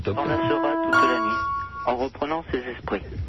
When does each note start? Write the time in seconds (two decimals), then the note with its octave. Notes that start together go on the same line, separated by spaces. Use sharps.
0.11 E4
0.93 C#6 F6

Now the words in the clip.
t'enlacera toute la nuit, en reprenant ses esprits.